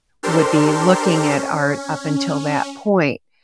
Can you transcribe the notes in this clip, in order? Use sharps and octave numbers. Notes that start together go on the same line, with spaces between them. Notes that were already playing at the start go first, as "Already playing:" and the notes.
D4 G4 A4 A#4 C5 C6
C#4